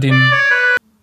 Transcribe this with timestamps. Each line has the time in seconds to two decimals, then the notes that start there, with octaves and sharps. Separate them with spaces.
0.11 D5
0.32 C#5
0.51 B4